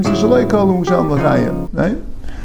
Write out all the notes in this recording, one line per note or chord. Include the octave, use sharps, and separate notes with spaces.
G#2 C#3 F#3 E4
G4
C#3 F3 D#4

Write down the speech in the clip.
shaloi kola u'sham l'chayim. Right?